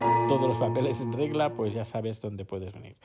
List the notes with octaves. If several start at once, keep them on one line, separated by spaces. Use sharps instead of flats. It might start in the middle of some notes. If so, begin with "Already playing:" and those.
A#2 A3 D5 G#5 A#5 B6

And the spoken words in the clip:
todos los papeles en regla pues ya sabes dónde puedes venir.